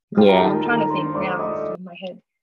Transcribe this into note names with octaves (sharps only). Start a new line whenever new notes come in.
F4 G4 G5
A#5
A4 A5
D#3
A#4 A#5
D#3
A#4 A#5
D4 C5 C6
A3 D5 D6
A3 D#5 D#6